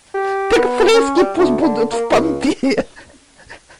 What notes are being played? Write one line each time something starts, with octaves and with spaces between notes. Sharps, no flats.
G4
B3
C#4
G3
D2
D3
A#3
C#2